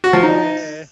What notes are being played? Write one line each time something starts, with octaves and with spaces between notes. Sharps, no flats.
F#4
F3
D#4